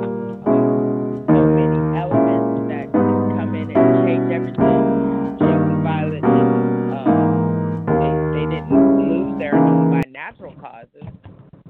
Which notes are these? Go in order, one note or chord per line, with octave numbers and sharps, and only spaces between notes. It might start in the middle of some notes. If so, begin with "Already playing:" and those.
Already playing: A#2 G3 A#3
B2 G#3 C#4 E4
D#2 D#3 A#3 D#4
A#2 G#3 C#4 E4
G#2 G3 B3 D#4
B2 G3 C#4 E4
C#2 C#3 G3 A#3 E4
G2 D#3 A#3 D#4
B2 G3 A#3 C#4
G#2 E3 A#3 D#4
D#2 D#3 A#3
C#2 C#3 G3 C#4 E4
C#3 E3 A#3 D#4